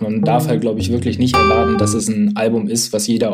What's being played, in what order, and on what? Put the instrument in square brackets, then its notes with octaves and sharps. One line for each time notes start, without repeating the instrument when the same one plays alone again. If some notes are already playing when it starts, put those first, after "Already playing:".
[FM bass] D#3
F#2
[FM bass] E2 [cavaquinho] G4
[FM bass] G#2